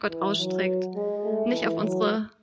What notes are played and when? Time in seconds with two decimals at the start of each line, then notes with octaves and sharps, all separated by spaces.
0.09 E3
0.38 F#3
0.95 G#3
1.24 A3
1.53 E3
1.82 F#3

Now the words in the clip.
Gott ausstreckt, nicht auf unsere